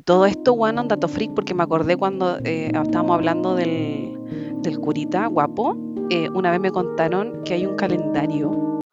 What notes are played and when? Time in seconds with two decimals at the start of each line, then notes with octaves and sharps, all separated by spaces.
0.11 D#4
0.20 C4
0.30 F4
0.47 D3 D4
0.61 D4
0.75 D3 C4
0.89 D4
1.02 C4 D4
1.30 G#3
1.57 D3
1.85 C4
2.13 C4
2.40 A#2
2.67 A#2 D#4
2.89 D#4
2.95 C4 F4
3.22 A#2 D#4
3.49 C4
3.77 A#2
4.05 A#2
4.31 D#3 D4
4.50 C4
4.59 A#3
4.68 D4
4.87 D#3 D#4
5.01 D4
5.14 A#3 D#4
5.28 F4
5.42 D#3
5.69 A#3
5.96 A#3 G4
6.24 D#3
6.51 D#3 G#4
6.79 D#3 A#4
7.07 D#3 D5
7.34 D#3
7.43 D#5
7.61 G#3 D5
7.89 D#3 D#4
8.17 D#3 D4
8.35 D4
8.44 D#3
8.53 D4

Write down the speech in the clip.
todo esto, bueno, un dato freak, porque me acordé cuando eh, estábamos hablando del, curita guapo. Eh, una vez me contaron que hay un calendario